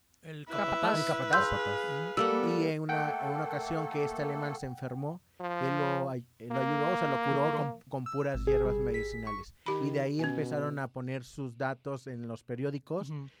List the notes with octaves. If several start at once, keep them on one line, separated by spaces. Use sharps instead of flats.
E4 B4 E5
G#4 F5 C6 E6 G6
G3 A#3 A4 F#5 E6
A3 A#3 A4 F#5 G5
F3
A#3
E6
G#1
G#4
G3
B6
C#6
D#3 G4 B5
B2 C#4 G#5